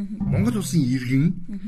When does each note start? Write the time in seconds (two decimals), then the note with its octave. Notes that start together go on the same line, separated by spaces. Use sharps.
0.20 G3
0.27 C#3
0.33 G#2
0.39 C3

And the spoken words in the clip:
Монгол улсын иргэн